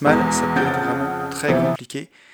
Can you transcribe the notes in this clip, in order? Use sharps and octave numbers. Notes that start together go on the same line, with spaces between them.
E2 B2 G#3
F2 C#3 F#5 G6 A6 D7
C3 E3 F3 B3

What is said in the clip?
mal, ça peut être vraiment très compliqué.